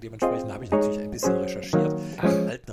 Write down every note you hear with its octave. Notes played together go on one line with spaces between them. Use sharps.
C4 F4 G#4 D#5
G#3 D#4 G#4 C#5
F#3 C#4 G#4 C5
D#3 F#3 A#3
F3 G#3 C#4 G#4